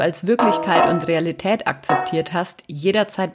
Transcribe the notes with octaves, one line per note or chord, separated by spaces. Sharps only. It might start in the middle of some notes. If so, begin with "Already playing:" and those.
E3 D#4
F4 F#4 E5
F#4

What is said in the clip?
als Wirklichkeit und Realität akzeptiert hast, jederzeit